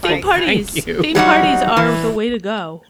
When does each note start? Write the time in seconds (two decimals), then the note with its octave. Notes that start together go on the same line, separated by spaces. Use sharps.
1.15 F#3 G3 D#4 F#4
1.77 E3